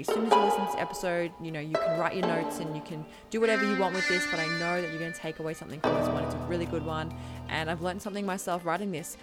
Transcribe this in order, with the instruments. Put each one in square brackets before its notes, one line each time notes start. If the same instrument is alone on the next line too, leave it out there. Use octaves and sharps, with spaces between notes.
[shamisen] A4 A#4
A#4 G#5 B5
E5
D3 A#3 A4
[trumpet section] C4
D4
D5
[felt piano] E1 G#4 E5 [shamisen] D#4 B4 D5